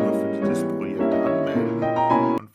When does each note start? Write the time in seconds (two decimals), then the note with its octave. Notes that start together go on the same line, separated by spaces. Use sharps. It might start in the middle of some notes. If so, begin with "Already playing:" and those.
Already playing: G#2 G3 A#3 C#4 E4 D#5
0.42 G#2 E3 G3 B3 C#5
0.98 G2 G3 A#3 C#4 E4 E5
1.12 D#5
1.26 C#5 E5
1.54 A#2 A#3 E4
1.82 D#5 G5
1.96 G5 A#5
2.10 B2 A#3 C#4 E4 G#5 B5